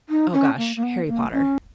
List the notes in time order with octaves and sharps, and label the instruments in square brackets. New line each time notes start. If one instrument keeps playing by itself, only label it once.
[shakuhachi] D#4
C#4
A#3
A#3
B3
A#3
C#4